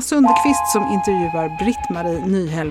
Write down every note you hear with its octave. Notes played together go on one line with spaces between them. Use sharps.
F5 G#5 A5 C6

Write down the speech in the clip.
Sundekvist som intervjuar Britt-Marie Nyhäll